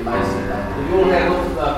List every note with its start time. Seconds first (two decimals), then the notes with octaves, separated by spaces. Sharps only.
0.11 G#1 F#2 G4 B4 D5 C#6
1.02 G3 C#4 G#4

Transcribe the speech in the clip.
amazing day. Have you all had a look at the